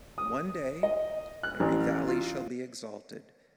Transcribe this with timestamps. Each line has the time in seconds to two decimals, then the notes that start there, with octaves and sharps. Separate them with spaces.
0.18 D#6
0.83 D#5
1.43 F#6
1.60 A1
2.07 F4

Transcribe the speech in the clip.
one day every valley shall be exalted,